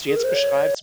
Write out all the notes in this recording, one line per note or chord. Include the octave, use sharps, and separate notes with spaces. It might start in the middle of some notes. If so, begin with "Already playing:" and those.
G#4
A#4
C5
C#5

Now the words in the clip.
du jetzt beschreibst